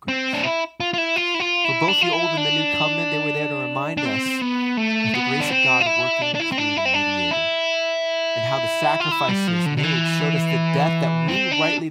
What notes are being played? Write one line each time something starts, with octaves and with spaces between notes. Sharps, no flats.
C4
D4
E4
F4
F4
E4
F4
E4
F4
E4
D4
F4
E4
D4
D4
C4
B3
A3
B3
D4
C4
F4
E4
D4
D4
E4
C4
D4
E4
C4
D4
E4
F4
E4
G3
F3
D3
D3
E3
C4
D4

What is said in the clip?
grace. For both the Old and the New Covenant, they were there to remind us of the grace of God working through the mediator and how the sacrifices made showed us the death that we rightly